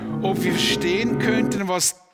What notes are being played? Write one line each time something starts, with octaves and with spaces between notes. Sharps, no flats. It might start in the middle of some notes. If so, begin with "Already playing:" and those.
Already playing: A1 A2
D#3
C#3
B2
C#2 C#3
C#2 C#3
B2
C#2 C#3
B2 B3
C#3 C#4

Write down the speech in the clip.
ob wir verstehen könnten, was